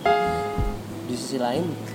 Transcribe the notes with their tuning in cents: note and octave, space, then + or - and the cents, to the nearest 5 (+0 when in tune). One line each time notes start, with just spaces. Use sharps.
G#4 +0 F5 +0